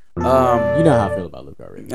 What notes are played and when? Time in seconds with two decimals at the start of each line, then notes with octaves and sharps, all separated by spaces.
0.17 F2 B2 A4
0.44 D5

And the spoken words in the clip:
Um, you know how I feel about Luka already.